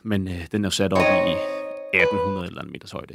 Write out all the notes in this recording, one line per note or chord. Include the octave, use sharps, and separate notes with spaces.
C4 D#4 C#5 D#5
B4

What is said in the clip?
Men øh, den er sat op i 1800 eller en meters højde.